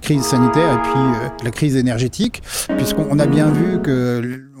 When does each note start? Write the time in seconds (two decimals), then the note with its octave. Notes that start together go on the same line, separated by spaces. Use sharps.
0.12 A#3 E4 G#4
2.69 G3 G#3 C#4 D#4
3.19 E3 G#3 A#3 B3
3.46 G#2 B2 D3 F#3 A3